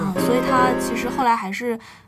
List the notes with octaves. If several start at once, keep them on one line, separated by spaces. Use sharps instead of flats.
C3 F3 G#3 D#4 C#5
C5
C#5
C3 F3 G#3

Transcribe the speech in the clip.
嗯，所以他其实后来还是